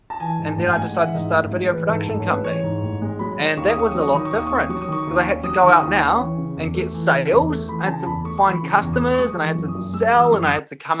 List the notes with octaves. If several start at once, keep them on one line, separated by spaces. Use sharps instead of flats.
A5
E3 G#5
G#2
A5
A1
F#5
G#5
G#3
E3 F#5
E5
G#2 D#5
E5
A1
G#3
E3 B4
G#2 A4
A1 A4
C#5
G#3 B4
E3 C#5
G#2
A1
G#3
F#3 B5
D#3
D#2 C#6
D#6
C#4 C#6
F#3 D#6
C#6
D#3 D#6
C#6
D#2 D#6
C#4 C#6
D#6
F#3 C#6
D#6
D#3 C#6
D#2
C#4
F#3 D#6
D#3 C#6
D#6
D#2
C#6
C#4
E3
C#3
E2
A3
E3
C#3
E2
A3
E3 B5
G#5
C#3 A5
E2 B5
A3 C#6
C#6
E3 B5
C#3
C#6
E2
D#6
A3
C#6
G#3 D#6
E3
C#6
F#2
D#6
F#2
G#3 E6
E3 D#6
E6
F#2 C#6
D#6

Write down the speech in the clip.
and then I decided to start a video production company, and that was a lot different because I had to go out now and get sales. I had to find customers, and I had to sell, and I had to come